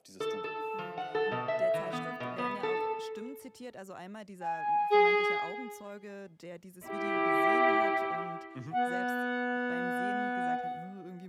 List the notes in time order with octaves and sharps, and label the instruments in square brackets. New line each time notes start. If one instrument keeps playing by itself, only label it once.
[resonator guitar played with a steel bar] A4
A4
F3
F#5
A4
B2
E5
E3
B3
B2
B3
A4
[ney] G#5
[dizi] G#4
[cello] E4 G4
[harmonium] B3 F#5